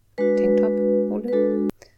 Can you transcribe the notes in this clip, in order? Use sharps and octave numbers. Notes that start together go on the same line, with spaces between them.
G#3 D4 F#4 B4
B4
G#3 D4 F#4 A4